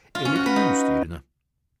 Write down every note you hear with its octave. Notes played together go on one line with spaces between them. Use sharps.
F4
C#4
F#4
B4
D#4